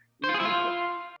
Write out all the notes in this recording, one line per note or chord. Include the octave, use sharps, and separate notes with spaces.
C5
F4
G#4
E4
F4